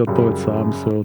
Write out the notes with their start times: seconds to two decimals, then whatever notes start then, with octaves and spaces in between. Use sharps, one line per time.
0.07 F#2 C#3 G3